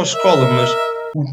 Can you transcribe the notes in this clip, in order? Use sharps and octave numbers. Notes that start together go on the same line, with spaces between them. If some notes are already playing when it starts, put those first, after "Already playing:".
A#4 D#5 E5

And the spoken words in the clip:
a escola, mas o